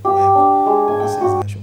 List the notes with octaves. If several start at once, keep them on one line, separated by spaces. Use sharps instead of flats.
G4
D4
G#3
G#5
G5
F#4